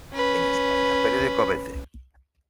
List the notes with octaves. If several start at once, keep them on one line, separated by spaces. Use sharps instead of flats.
C#4 B4